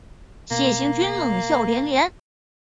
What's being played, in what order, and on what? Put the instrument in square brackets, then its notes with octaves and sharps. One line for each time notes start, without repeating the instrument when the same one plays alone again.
[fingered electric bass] B2 [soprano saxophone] A#3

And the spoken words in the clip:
谢行军冷笑连连，